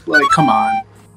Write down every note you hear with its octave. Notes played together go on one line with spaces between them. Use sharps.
F#6
C#6
E6
G5